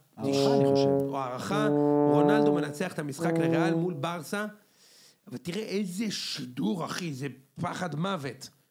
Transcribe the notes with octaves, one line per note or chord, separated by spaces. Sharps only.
C#3
D3
E3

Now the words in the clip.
הערכה, אני חושב. או הערכה, רונלדו מנצח את המשחק לריאל מול ברסה, אבל תראה איזה שידור אחי, זה פחד מוות.